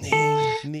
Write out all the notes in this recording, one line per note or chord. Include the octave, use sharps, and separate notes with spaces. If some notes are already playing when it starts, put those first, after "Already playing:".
A4